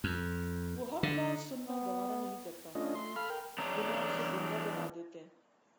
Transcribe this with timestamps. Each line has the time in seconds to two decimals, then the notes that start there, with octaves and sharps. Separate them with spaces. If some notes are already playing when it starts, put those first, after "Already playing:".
0.04 F2
1.03 D3
1.65 B3
2.75 A3 C#4 D4 F4 D#5
2.95 A3 C6
3.16 A4 F5 B5 F6
3.30 A#4 G5
3.58 E2 D4 C#5 A#5